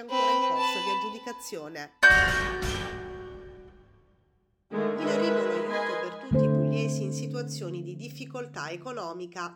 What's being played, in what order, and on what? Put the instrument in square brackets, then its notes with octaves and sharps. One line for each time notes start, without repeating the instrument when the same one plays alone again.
[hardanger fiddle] C4 B4
B4 A5
[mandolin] F#4 D5 G6
[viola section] D3 D#3 G#3 A3
D#3 G#3 B4 E5
A#4 B4 D#5 G#5 C6
[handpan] D3 A3 C4 C5